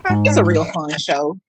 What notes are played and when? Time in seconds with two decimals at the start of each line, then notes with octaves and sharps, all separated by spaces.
0.10 G#2